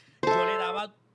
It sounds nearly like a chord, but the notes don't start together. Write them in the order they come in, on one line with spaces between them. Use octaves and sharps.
C5 A4 E5